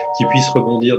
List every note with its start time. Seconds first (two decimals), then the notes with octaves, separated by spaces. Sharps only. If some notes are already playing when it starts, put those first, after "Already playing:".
Already playing: A#4 D5 F#5 A#5
0.21 A#4 D5 F#5 A#5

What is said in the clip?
qu'ils puissent rebondir